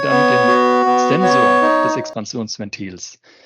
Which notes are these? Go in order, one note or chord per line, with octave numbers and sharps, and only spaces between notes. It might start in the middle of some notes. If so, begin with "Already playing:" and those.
Already playing: C#5
B3
F#4
B3
C#5
D#4